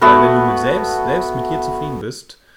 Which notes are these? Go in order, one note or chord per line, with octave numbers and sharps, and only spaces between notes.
A3 B3 F#4 B4